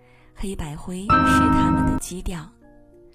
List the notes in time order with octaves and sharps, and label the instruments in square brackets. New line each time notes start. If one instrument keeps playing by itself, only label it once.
[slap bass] G#1 E2 C4 [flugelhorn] D#4 [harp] E6 G6